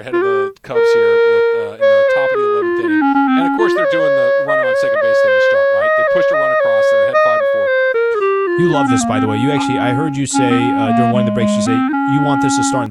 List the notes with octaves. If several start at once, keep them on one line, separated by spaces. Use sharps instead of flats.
F4
G4
A#4
C#5
C5
G#4
F4
F4
D#4
C#4
C#4
C4
C#4
F4
D#5
C#5
C5
C#5
D#5
C5
C#5
D#5
C#5
C5
C#5
D#5
C#5
D#5
C#5
D#5
C#5
C5
A#4
G#4
G4
F4
C#4
C4
A#3
C4
C#4
C#4
C4
C#4
A#3
G#3
G#3
C4
D#4
C#4